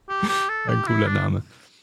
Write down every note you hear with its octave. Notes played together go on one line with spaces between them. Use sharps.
G4
G4
A4
G4
E4
D4